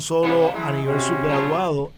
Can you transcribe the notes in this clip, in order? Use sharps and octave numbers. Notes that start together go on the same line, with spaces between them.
B2 G3 A#3
E3 G#3 E4
C3 C#4 F#4
A#2 F#3 F4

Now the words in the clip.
solo a nivel subgraduado